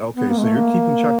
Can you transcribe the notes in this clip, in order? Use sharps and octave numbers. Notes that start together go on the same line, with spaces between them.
B3
A#3
G#3
A3
A#3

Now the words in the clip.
okay, so you're keeping track